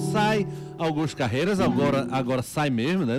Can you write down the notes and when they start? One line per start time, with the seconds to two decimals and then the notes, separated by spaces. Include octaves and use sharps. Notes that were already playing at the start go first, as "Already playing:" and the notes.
Already playing: D3 F#3 E4 G4
1.57 A#2 F#3 B3